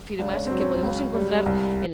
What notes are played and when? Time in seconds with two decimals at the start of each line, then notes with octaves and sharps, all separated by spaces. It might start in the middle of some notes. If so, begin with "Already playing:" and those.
0.19 C#2 D4
0.33 C#4
0.47 F#3 C4
0.60 C#4
0.83 C#2
1.14 G3
1.46 C2